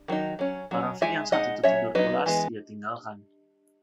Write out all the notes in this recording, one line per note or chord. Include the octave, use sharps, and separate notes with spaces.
D#3 F#3 D#4
F#3 C#4
F#3 C#4
G#3 D#4 E5 G#5
G#3 D#4 D#5 F#5
F#3 C#4 C#5 E5
F#3 B3 D#4 B4 D#5
E3 G#3 B3